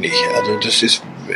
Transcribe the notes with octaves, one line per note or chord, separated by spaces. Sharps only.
B4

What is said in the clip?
nicht. Also das ist,